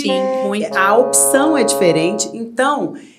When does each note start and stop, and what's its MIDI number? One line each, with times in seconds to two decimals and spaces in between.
0.09 0.50 60
0.71 2.39 49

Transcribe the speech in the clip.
Sim, muito. A opção é diferente. Então,